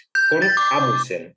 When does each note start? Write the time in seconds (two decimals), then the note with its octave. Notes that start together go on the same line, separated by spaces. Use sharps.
0.15 G6
0.42 A6
0.57 D6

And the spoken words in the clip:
con Amundsen.